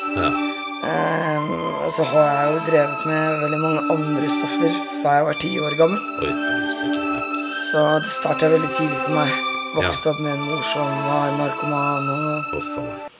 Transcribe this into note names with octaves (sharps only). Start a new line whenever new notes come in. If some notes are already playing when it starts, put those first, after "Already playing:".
Already playing: D4 G4 E6
D6
C6
A3 E4 A4
E6
E6
D4 G4
D6
D6
A3 D4 G4 E6
G6
E6
G6
C4 G4 E6
E6
D6
D6
A3 E4 A4 D6
E6
E6
D4 G4